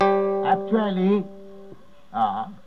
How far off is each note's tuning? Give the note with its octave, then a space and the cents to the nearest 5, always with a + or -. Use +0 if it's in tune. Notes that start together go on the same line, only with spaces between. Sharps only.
G3 +0 G4 +0 C#5 -40